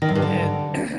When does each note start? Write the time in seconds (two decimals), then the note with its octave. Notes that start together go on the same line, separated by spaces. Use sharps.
0.02 D#3
0.09 F#2
0.15 G2
0.22 D3